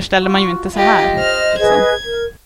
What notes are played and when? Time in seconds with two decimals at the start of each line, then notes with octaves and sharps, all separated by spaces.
0.17 F4 F#4
0.74 F4 G4 D#5
1.15 C5 F6
1.59 G#4 B4 D#5 G#6
2.04 A#4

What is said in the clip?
ställer man ju inte så här. Liksom.